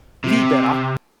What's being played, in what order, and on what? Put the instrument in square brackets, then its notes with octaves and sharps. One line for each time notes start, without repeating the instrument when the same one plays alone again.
[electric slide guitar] C3